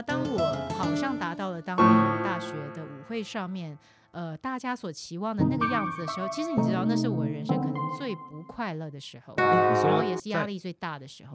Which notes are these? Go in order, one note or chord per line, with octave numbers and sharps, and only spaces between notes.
C3
A4
E5
C#3
A4
D4
A2 F3 C#6
G2 C3 D#3 C4 D#4
C#6 D6 G6
E5 C#6
C3 A3 D#4
D3 D#3 B3 C4
C6
G#2 F#4